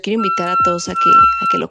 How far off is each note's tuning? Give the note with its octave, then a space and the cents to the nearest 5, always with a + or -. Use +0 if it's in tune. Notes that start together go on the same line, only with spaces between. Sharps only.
E6 +40
E6 +40